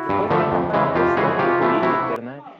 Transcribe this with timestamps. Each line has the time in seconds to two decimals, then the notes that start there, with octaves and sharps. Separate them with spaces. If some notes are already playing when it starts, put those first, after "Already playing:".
Already playing: E4 F#4
0.09 G2
0.30 D3 F3 A3
0.52 F2
0.73 C#3 E3 G#3
0.95 F2 F4 G4
1.17 C#3 E3 G#3 F#4 G#4
1.39 C3 F4 G4
1.62 E3 A3
1.82 C3 E4 F#4